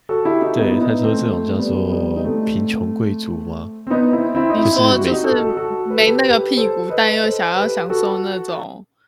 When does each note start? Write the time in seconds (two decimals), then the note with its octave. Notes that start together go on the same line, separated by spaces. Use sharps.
0.09 F#4 A4
0.25 E4 G4
0.42 D#4 F#4
0.58 B3 D#4
0.70 E4
0.80 B3 D#4
1.03 A3 C4
1.25 A3
1.59 G3 B3
1.91 G3 B3
2.16 D#4
2.24 A3 C4
3.87 C4
3.90 B3 D#4
4.13 C4 E4
4.35 C4 E4
4.50 D#4
4.57 C4 E4
4.91 F#4
5.01 G4
5.11 D#4 F#4
5.24 F#4 A4
5.57 F#4 A4
5.90 B4
5.98 A4
6.07 G4 B4
6.23 G4 B4
6.57 A4 C5
6.90 B4 D#5
7.24 A4 C5
7.56 G4 B4
7.84 B4
7.90 F#4 A4